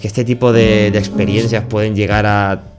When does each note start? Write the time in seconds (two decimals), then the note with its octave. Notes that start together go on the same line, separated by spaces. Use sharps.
0.51 A#2 G3 C#4
1.11 B2 G#3 C#4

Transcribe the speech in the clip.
¿Que este tipo de, de experiencias pueden llegar a,